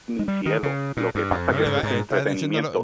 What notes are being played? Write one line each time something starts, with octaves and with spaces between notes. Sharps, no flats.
G#3
G3
D#3
C#3
A#2
G2
F2
G2
G#2
G#2